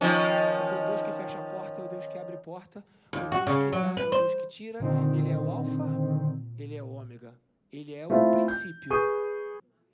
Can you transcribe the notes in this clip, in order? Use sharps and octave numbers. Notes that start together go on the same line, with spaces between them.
D#3 F3 C#4
D#2
F#4
C#3
F#3
B4
C5
A#2 D3 D#3 C4
A3 C4 E4 F4
G6
G#4 B4 C#6 D#6 G6 D#7